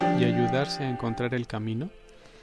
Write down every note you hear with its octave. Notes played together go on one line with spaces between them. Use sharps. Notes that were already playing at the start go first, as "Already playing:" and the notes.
F3 D4 G4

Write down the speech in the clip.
y ayudarse a encontrar el camino?